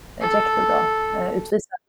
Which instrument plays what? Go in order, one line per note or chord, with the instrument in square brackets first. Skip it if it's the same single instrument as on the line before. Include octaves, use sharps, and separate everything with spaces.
[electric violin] A4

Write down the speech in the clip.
ejected då, utvisad.